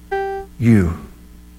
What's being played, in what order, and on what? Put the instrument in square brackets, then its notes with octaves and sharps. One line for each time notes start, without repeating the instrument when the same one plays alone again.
[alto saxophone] G4